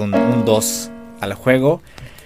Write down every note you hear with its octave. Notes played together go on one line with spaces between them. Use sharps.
A#3 C#4 E5